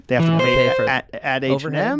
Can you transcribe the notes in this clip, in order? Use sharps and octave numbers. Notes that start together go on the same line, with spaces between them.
E3
C5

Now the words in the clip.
They have to pay, pay for at at H and M.